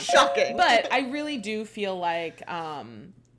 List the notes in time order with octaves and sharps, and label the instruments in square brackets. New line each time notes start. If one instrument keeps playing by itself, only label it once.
[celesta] C#5 F5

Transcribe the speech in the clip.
Shocking. But I really do feel like um